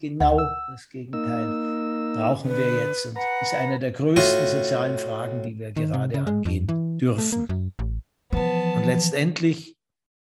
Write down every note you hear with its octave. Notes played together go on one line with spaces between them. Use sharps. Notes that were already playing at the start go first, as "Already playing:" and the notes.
D2 F#5
E6
A#3 D#4 E6
D3 B4
B4 F#5 A#5
A2 F4 F#4 D#6
D#3
C3
C#3
G#3
F2
E3
A3
A#3
F#2
A1
E3 F3 B3 A5